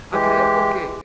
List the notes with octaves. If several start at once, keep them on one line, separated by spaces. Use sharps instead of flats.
E3 G#3 G4